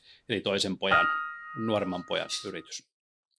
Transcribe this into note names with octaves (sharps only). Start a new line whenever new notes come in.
D#6 F6 A#6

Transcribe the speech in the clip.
eli toisen pojan nuoremman pojan yritys.